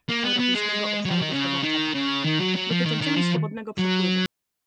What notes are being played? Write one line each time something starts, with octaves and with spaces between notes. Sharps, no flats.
A#3
B3
B3
G#3
F#3
F3
D#3
C#3
D#3
C#3
D#3
F#3
F#3
F3
D#3
D#3
F3
F#3